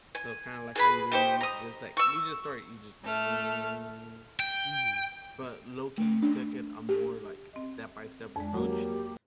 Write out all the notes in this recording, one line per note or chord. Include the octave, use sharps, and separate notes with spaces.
G#5
G#4 B4 B5
D#4 G4 C5
A#5 D#6
C#6 E6
A3 F6
G5
A3
D4
G4
C4 D#5
F2 G#3 D4
F#3 A#3
G4